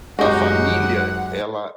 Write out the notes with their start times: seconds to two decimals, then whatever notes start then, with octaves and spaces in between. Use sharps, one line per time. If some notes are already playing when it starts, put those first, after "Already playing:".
0.19 F#2 G#3 D#4 F#4 G4 F#5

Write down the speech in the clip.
a família ela